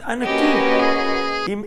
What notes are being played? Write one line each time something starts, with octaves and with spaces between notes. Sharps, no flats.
A#3 C#4 F#4 G4 B4 D#5
G#4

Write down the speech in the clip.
ענקי, עם,